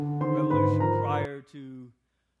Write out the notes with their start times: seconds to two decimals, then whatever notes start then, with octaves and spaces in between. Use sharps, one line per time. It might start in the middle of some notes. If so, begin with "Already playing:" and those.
Already playing: D3
0.21 D#3 C5 C6
0.50 G#2 B4 B5
0.80 F3 A#4 A#5